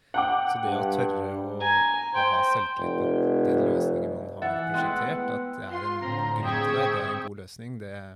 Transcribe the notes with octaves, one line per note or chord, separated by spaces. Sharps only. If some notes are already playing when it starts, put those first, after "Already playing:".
F#5 G5 D6
G2
G#5 A#5
C5 G5
F1
E3 E5 F#5 A6
G#3 A3 B3 E4 G5 C6 F#6
F4 C6
A2 D3 C4 A#5
C4 G#4 E5 G5 C#6 D#6 G#6